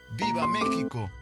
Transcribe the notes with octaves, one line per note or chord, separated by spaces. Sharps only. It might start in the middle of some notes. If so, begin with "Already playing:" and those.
A#2 A#5
C6
A3 C4 D6